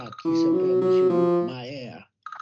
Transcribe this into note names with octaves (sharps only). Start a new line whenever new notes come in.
E3
F#3
F#3
F3